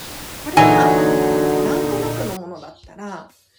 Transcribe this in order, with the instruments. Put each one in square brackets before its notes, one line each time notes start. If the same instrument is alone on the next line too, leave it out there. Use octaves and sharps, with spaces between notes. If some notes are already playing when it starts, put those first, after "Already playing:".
[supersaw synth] A#2 D#4 [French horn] D3 [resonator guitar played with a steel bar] E3 G#5 [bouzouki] F#3